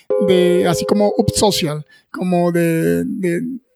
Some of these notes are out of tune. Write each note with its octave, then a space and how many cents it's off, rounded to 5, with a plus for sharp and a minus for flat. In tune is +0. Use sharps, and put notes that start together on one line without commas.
G#4 +0 C5 -35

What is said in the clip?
de así como up social, como de, de,